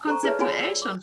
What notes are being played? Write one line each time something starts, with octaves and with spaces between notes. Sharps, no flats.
A4 C5 A#5 C#6
D#4 G#4 B4 C#5 D5 E5
D#4 F4 F#4 G#4 C#5 G#5
D5 E6
A#4 D6